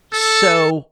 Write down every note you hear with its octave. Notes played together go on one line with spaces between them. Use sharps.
A4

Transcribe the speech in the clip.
so